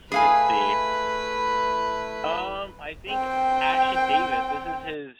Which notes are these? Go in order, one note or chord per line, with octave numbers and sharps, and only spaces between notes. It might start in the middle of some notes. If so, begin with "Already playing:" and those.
A3 E4 G#4 B4 F5 G#5
C4 G5